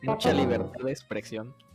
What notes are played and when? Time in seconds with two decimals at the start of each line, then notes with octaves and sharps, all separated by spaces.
0.08 A3
0.24 F#2 E3 G3 B3
0.38 C4